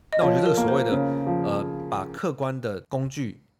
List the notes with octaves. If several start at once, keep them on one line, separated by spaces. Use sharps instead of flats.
D#5
F3 C#5
A#4
A#3
C5
C#3 C#5
F3